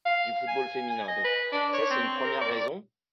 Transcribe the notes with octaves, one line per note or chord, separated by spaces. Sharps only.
F5
G#5
G#5
D#5
B4
D4
C#5
C4
A#4
D5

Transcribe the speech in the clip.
du football féminin. Donc ça, c'est une première raison.